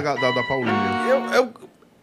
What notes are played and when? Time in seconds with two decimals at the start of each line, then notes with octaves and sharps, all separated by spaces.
0.16 B5
0.62 A#3 F#4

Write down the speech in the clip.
da, da, da Paulinha. Eu, eu